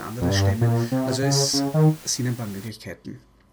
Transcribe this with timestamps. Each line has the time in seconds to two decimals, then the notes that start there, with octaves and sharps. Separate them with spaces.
0.22 F2
0.29 G2
0.61 A#2
0.92 C3
1.22 C#3
1.53 C#3
1.74 D#3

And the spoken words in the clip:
anderes stemmen. Also es sind ein paar Möglichkeiten.